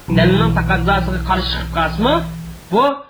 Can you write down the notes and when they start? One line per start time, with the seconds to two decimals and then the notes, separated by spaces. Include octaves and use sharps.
0.08 B1 E3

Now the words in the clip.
dalilning taqozzosiga qarshi chiqib qolsinmi bu